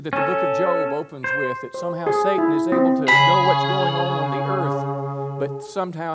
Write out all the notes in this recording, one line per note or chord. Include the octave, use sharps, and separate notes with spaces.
C#4 A4
C5
C5
G#4
E4
C4
C#3 G#4 B5